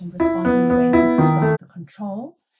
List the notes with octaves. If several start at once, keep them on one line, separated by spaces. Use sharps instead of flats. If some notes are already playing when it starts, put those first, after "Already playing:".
E4
B3
B3
E4
D#3
A3